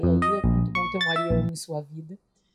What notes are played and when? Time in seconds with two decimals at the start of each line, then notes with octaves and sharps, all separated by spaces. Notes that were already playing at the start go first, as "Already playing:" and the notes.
0.03 F2
0.22 D#5
0.44 A#1
0.75 C#6
1.01 A6
1.16 E5
1.30 A#1